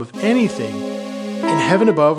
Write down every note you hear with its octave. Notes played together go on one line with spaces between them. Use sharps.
G#3 C4 C#5
E4 A#5